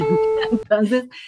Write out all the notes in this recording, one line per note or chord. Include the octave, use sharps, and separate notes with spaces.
A4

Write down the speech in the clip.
Entonces,